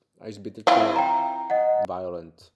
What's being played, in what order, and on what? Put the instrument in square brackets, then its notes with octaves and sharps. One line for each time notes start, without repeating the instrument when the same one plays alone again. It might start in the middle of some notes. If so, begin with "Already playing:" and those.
[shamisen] C4 E4 F4
[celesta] G5 A#5
D#5 F#5